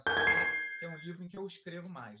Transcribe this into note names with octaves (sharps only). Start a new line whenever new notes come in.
G6
G#6
C7
C7